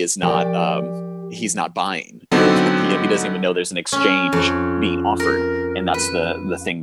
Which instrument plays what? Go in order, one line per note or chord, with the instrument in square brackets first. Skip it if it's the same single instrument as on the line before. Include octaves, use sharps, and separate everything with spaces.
[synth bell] F3 [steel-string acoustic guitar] G4 D5
[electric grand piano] D3 F#3 B3 C4 D#4 A4
[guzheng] C#4
F2
A#4
B4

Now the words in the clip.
is not um he's not buying. You know he doesn't even know there's an exchange being offered. And that's the the thing